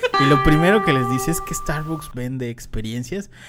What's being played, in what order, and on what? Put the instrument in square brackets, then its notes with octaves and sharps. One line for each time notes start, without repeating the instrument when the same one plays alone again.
[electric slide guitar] G4 [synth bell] D6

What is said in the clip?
y lo primero que les dice es que Starbucks vende experiencias,